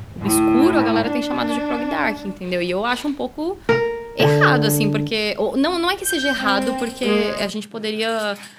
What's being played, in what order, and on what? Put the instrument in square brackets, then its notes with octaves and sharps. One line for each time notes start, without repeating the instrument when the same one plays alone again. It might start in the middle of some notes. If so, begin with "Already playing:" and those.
[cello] A2
D4
[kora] A#4
D3
[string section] G6
C4
G#3